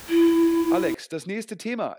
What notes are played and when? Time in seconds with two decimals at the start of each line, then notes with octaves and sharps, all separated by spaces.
0.08 E4